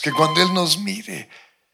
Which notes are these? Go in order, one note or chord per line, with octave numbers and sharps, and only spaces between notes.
C6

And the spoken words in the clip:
Que cuando Él nos mire,